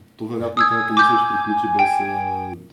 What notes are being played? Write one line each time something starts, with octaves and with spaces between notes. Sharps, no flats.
G#5 D#6 E6 G#6
D6 G6
G5